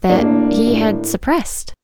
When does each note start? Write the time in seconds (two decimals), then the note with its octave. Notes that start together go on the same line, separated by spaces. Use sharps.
0.09 A2 A#3 D4
0.67 A2